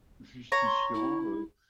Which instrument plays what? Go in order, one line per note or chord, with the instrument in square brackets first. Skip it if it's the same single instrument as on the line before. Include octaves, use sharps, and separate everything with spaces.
[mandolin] C#5 A#5
[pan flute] C6
E4